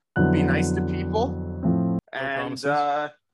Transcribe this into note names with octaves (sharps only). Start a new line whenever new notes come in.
F2 D3 F#3 B3 E4 F#6
A2 F3 A3 C4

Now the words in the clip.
be nice to people, No and uh,